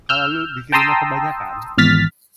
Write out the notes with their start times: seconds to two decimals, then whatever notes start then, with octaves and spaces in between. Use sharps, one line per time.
0.09 E6 F6 G6
0.72 G5 A5 A#5 C6 D#6 E6
1.78 G#1 E2 F6 A6 B6